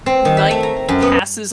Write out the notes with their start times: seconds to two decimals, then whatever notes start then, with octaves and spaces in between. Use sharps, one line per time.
0.06 C4
0.25 D#3
0.37 E5
0.51 A3
0.63 A#5
0.88 F#2
1.02 B3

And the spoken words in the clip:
night passes